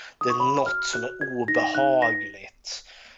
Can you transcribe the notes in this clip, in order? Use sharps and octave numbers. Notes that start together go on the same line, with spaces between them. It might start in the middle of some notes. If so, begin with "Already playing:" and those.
D#6
C#6
C#5 B5
F#4 F6
F#4 F#6
F#4 G#6
D#4 A#6
D#4 F#6
B4 A#6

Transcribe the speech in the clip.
det är något som är obehagligt.